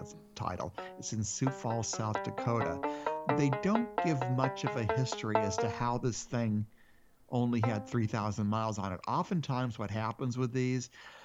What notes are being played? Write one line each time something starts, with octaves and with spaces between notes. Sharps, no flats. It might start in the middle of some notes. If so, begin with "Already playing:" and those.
Already playing: G#3
F#3
G3
G3
F#3
G3
C4
C#3 C#4
D3 D4
D#3 D#4
D3 D4
G#3
G#3
F3
F#3
G3
G#3
A3
G#3
A3
A#3
C4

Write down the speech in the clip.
title. It's in Sioux Falls, South Dakota. They don't give much of a history as to how this thing only had 3,000 miles on it. Oftentimes, what happens with these